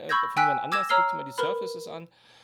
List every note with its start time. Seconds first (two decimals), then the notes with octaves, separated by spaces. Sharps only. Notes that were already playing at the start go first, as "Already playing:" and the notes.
0.09 B5 C#6 E6 G6 G#6 A#6
0.37 G5 G#5 E6 F#6 B6
0.72 D6 E6 G#6 A#6 E7
0.89 C#5 A#5 E6 F6 C7 G7
1.38 A#4 B4 B5